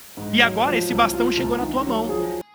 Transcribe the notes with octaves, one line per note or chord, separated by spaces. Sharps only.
G#2
F#3
F3
C2
F3 F4
C2
D#3
F#3
F3 G#4